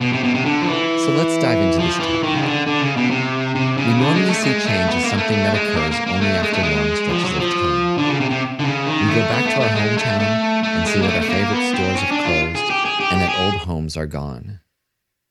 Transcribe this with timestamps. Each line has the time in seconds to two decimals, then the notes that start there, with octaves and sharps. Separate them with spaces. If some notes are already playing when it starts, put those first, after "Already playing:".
0.01 B2
0.13 C3
0.23 B2
0.34 C3
0.45 D3
0.62 F3
0.68 E3
1.79 F3
2.00 E3
2.23 D#3
2.35 C#3
2.45 D3
2.67 D3
2.81 C#3
2.97 B2
3.11 C3
3.55 C3
3.77 C#3
3.99 D3
4.15 G#3
4.30 A3
4.43 G#3
4.66 A3
4.88 B3
5.03 A#3
5.18 A3
5.32 A3
5.54 G#3
5.77 A#3
5.91 A#3
6.07 A#3
6.21 A3
6.43 G#3
6.53 A3
6.63 G#3
7.09 F3
7.24 F#3
7.39 F3
7.98 D3
8.09 C#3
8.20 C3
8.31 C3
8.59 D3
8.64 C#3
8.86 D#3
9.08 A3
9.31 B3
9.45 A3
9.60 A3
9.75 G#3
9.97 A3
10.20 A3
10.63 A3
10.86 G#3
11.02 A#3
11.08 A3
11.21 A3
11.29 A#3
11.52 B3
11.74 C4
11.96 C#4
12.11 D4
12.25 F4
12.55 G#4
12.70 G4
12.85 G#4
13.00 G4
13.15 G4
13.28 G#4